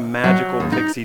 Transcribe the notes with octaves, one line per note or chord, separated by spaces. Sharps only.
F#3
D#2
D#4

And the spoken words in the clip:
magical pixie